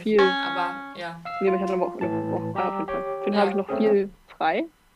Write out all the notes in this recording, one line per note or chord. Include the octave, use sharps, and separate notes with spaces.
C#4
F5 E6 C7
F4
A2 E3 A5
G3 G4 A#5 E6
G4 C#5 G5
A3 C4 C#4 G#4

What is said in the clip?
Viel. Aber ja. Nee, aber ich hatte eine Woche, eine Woche frei auf jeden Fall. Auf jeden Ja, habe ich noch viel frei,